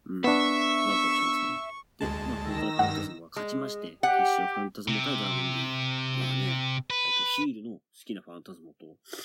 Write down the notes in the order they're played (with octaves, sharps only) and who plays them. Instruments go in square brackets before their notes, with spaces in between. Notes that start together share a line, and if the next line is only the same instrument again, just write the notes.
[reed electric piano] B3 D4 [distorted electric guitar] E5 [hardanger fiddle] C#6
[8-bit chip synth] D2 G#3 A5
[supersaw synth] D#3 E6 A#6
[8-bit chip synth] G2 [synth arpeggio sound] F#5
[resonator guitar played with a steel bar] G#3
[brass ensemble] G4 [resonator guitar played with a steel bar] F#5
[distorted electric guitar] C3
B4